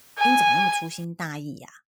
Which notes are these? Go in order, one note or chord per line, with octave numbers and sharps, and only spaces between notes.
G#5